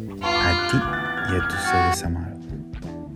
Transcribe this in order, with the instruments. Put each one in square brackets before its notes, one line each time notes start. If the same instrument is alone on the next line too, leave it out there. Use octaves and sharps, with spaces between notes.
[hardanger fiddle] F4 [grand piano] A5 C#6
[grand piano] B5 D6
D6 F#6
F6 G#6
D6 F#6
F#6 A6
F#6 A6
F6 G#6
D6 F#6
F6 G#6
F#6 A6
[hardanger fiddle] F#4 [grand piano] F6 G#6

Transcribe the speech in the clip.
a ti y a tus seres amados.